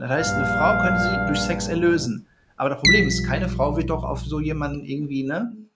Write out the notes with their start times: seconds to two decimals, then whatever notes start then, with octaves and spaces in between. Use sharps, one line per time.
0.17 A#1 G2 F5
2.85 B1 F3 G3 B6